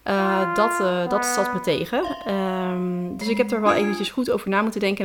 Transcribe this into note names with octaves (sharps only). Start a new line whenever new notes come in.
F4
B3
E5 F5 C6
G#3 C7
D4 F4 G#5 D#6 G#6 D7